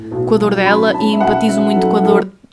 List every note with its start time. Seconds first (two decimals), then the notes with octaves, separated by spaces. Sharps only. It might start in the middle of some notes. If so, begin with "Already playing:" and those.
Already playing: A2
0.11 B1
0.38 F#3
0.66 C#4 B5
0.94 C#4 A5
1.13 E5
1.20 B1 F#5
1.48 C#4 E5
1.76 F#3 A4
2.03 F#3 A4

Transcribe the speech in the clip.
com a dor dela e empatizo muito com a dor